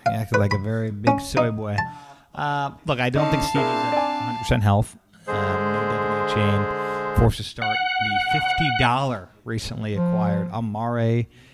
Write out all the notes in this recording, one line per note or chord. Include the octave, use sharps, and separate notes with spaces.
F5
B4
B5
C#4
D#4
A5
D3 C#4 D#4 F5 A5
C4 D4 E4 G#4 A#4 C5
D5 G#5
D3 G#3 G#4 C5
F#5
F3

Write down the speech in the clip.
You acted like a very big soy boy. Uh, look, I don't think Stevie's at 100% health. Um, no De'Von Achane. Forced to start the $50 recently acquired Amare